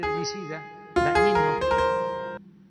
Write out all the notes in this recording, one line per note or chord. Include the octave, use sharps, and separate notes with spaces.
G#4
F4
G#4
A#4
C5
A#4
C5